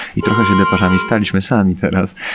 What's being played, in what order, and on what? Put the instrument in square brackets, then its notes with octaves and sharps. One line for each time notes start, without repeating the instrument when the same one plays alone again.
[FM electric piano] F#4 G#4 [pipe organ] A#4 B5 [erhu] C6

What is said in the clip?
i trochę się Depeszami staliśmy sami teraz,